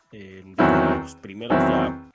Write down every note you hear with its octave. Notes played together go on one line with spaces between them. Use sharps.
E2 D#3 F#3 C4 E4
E2 D#3 F#3 C4 E4